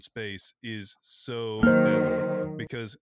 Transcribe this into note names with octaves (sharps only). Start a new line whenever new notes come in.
D#3 F#3 A#3 C5 F6